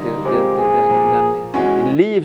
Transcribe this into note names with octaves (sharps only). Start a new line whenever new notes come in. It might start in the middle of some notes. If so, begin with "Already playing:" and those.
Already playing: D3 G3 A#3 D#4
G#3 C4 F4 G4 A#4
G#4
A#2 F3 A#3
E3 G#3 C#4 F#4